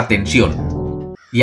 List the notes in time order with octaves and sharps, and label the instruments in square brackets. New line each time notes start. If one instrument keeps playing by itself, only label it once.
[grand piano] D#2
D#2
E1
D3
F#3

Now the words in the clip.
atención y